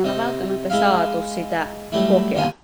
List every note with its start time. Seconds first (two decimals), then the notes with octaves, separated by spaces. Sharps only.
0.04 C3 D#4
0.70 G#3 E4 E5 F5
1.92 F#3 G3 A3 E4
2.35 D#2 D3 B3 F4 G#5